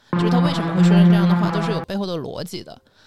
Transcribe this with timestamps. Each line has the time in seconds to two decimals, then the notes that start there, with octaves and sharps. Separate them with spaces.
0.13 F3
0.45 E3
0.77 F3
1.10 F3
1.43 E3